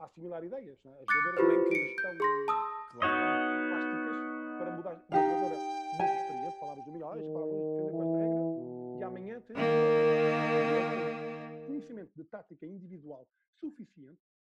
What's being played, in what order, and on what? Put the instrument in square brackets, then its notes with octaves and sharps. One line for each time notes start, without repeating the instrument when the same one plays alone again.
[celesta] D6 F#6 A6 C#7
E4 F4 G4 B4 C5
C#7 D7
G6
G#4 C6 A#6
A5 D#6 E6
[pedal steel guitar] B3 D#4 F#4 C#5 D#5
[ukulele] D#4 G4 F5 [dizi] G5
[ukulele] G4 G#5
[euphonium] D#3
E3
B2
[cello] D#3 A#3